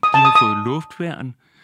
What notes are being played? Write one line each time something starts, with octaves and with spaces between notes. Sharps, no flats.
D#6
A5
D#6
D#6